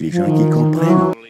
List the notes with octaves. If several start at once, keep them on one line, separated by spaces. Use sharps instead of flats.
F3
D#3
E3
F#3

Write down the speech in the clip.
les gens qui comprennent.